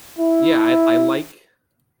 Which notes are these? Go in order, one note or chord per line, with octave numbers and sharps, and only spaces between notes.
E4